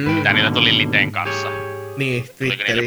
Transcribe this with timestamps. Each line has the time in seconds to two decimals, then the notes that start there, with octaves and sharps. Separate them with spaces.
0.06 G#2 B4 G5
0.29 D#2 B2 D3
1.25 G4 G#4 C#5